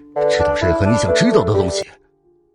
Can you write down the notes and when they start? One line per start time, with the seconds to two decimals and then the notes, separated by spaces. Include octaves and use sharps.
0.16 D3 B4
0.39 D4
0.61 E4
0.85 D4
1.07 A3 B4
1.30 A4
1.53 G3 G4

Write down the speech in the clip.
知道任何你想知道的东西。